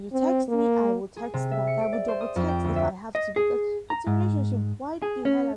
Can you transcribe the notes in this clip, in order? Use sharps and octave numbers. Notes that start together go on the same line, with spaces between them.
C4
A#3
G#4
C3
E5
C#7
D7
D5
C5
D#6
F2
G5
D2
E5
D#5
G#4
A#5
G#2
G#4
C#4